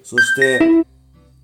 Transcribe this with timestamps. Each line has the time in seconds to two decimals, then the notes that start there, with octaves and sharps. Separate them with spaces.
0.18 G6
0.42 A#6
0.60 E4